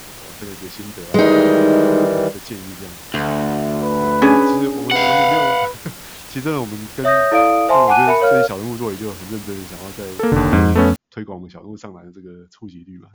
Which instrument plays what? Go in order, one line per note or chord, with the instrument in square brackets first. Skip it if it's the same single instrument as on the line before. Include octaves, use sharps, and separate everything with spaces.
[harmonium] D#3 E3 G3 [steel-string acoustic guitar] G#3 D#4
[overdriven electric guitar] D2
[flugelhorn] B4
[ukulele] C#4 D4 G#4
[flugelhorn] B4 [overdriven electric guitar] F5 F#5
[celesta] C#5 E5 D#6 G6 A#6
E4 A4 D5 F5 D#6 D7
C5 E5 G#5 A5 C6
F#5 G#5 A5 D6 F#6 D#7
A#4 E5 B5 C#7
A#4 C#5 F5 F6
[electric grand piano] A#3 A4
[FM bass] F1 [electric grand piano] D#2 D3
[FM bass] F2 [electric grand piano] G#2
[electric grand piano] A3 B3 C#4